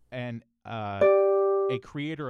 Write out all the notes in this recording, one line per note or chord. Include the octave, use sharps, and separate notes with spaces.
G4 D5